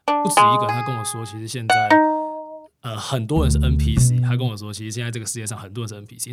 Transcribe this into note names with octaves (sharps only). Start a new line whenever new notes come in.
D4
G#3
G#4
F#5
D#4
D2
B2